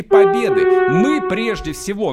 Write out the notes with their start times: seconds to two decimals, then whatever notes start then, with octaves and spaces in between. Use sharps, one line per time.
0.11 G4
0.49 F#4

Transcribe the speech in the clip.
победы. Мы прежде всего